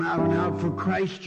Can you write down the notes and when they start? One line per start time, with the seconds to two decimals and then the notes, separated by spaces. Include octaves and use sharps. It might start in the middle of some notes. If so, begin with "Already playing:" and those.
0.17 G2 E3 G3